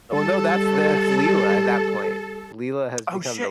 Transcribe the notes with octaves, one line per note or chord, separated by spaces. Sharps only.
G3 A4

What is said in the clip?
the Well, no, that's that's Leela at that point. Leela has Oh become shit!